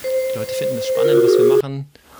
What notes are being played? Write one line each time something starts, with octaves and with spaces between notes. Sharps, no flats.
C5
C5
C5
A#4
F4
F#4
G#4